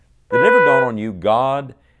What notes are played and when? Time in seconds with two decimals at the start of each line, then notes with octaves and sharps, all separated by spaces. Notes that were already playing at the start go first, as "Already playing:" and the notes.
0.33 B4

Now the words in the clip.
Did it ever dawn on you God